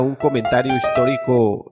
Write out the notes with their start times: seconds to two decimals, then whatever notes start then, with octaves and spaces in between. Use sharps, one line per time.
0.20 E5
0.45 F5
0.69 G5
0.84 D#5
0.95 E5